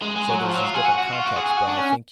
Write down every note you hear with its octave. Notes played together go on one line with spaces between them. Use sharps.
G#3
G#3
F#3
F3
F#3
F4
G#4
F#4
F#4
F4
F#4
G#4
G#4
F#4
D4
C#4